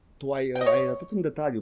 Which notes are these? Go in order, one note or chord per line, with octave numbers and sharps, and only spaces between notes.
G5
D#5
C#5